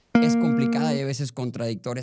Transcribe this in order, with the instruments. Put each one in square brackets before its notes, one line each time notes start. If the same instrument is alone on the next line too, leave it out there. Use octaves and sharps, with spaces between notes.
[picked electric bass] A#3